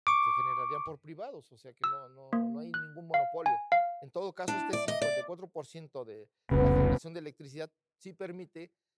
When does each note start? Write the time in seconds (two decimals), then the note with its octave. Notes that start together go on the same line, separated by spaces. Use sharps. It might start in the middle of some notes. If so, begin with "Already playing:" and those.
0.07 C#6 D6
1.84 E6
2.33 A#3
2.74 F#6
3.14 F5
3.46 G#5
3.72 F5
4.48 D4
4.73 D5
4.88 D#5
5.02 D5
6.51 F1 C2 C#3 B3